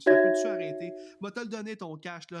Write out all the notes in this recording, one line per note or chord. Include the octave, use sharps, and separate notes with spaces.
D#4 F#4 C#5 E5 G#6 A#6